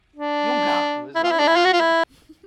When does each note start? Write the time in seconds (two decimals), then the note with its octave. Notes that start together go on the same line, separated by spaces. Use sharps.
0.16 D4
1.15 E4
1.23 F4
1.31 E4
1.39 D4
1.47 E4
1.56 F4
1.65 F#4
1.73 F4
1.80 E4